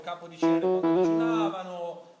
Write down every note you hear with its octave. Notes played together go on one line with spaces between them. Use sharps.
E3
F#3
E3
F#3
E3